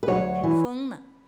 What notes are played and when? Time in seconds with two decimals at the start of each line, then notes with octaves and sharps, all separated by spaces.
0.03 B4
0.08 C#3 F#3 C#5
0.12 D2
0.43 E3